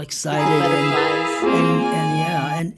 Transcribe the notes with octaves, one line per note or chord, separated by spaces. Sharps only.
E4 G#4 F5 G#5 A#5
B4
A#4 A6
A#3 C4 F4 G#4
D5 G#5
D#3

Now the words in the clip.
excited the and butterflies. and and yeah and